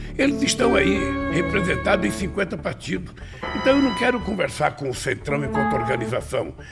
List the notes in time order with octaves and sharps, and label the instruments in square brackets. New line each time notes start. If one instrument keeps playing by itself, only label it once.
[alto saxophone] A3
[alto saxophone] C#4 [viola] G4
[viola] C#5
[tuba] E3
A2
[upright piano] A#1 [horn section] G#2 F#3 B5
[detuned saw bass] A3
[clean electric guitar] G#4